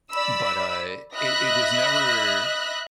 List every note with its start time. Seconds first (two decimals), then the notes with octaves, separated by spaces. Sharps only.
0.11 D5 B5 E6
1.15 D#5 E5 B5 F#6 A#6